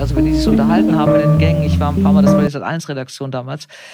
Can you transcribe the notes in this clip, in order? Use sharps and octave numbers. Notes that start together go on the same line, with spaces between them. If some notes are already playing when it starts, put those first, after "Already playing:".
Already playing: A#1
D#4
A3
D#4
D#3 D5
F2
F2
G3
D#3 D5